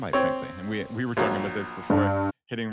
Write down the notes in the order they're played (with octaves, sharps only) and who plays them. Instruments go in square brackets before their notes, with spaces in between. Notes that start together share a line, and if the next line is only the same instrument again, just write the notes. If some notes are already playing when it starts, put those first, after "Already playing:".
[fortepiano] C4 C#5
A#1 F#3
[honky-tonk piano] G2